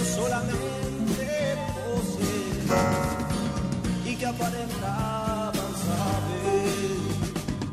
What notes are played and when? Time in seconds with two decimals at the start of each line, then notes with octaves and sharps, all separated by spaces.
0.02 D#5
0.29 G#3
0.53 G4
0.99 A3
1.21 D7
1.44 A6
1.55 A5
1.76 C5
1.94 F#3
2.16 G2
2.69 A#2 F#3 C#4
6.45 G4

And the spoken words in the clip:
solamente poses y que aparentaban saber.